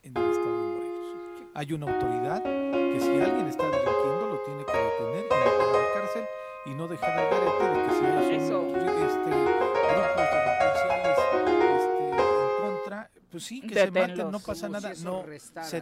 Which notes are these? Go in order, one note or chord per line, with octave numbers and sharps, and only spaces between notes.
F4 G#4
D#4 F#4
C#4
C#4 F4
C#4 F4
D#4 F#4
C5
C#5
G#4 C5
D#5
A#4 C#5
C5 D#5
C#5
G#4 C5
G#4 C5
C5 D#5
D#5 F#5
A#4 C#5
G#4 C5
G#4 C5
F#4 A#4
D#4 F#4
F4 G#4
D#4 F#4
C#4 F4
F#4
G#4
D#4 F#4
F4 G#4
F#4 A#4
G#4 C5
A#4 C#5
D#5
C#5 F5
D#5
C#5 F5
D#5 F#5
D#5 F#5
D#5 F#5
C#5 F5
C#5 F5
F5 G#5
C#5 F5
C5 D#5
D#4 F#4
F4 G#4
F#4 A#4
A#4
G#4 C5